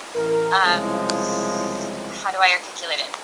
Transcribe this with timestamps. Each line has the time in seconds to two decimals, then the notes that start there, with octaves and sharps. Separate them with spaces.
0.14 A1 E4 A#4
0.65 C2 C#3 F3 G#3 E4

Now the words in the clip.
Um, how do I articulate it?